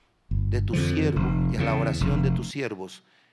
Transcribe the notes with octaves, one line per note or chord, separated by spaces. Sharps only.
G1
F2 D3 F3
F1
E2 C#3
F1